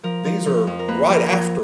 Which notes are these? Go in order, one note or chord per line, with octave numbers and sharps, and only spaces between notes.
F3 A#4
F3
F3
F2
A#4
A#3 B4
F2
A#4
F3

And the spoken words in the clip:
These are right after